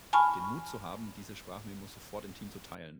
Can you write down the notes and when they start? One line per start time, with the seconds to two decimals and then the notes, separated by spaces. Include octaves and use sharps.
0.13 G#5 A5 B5 C#6 F6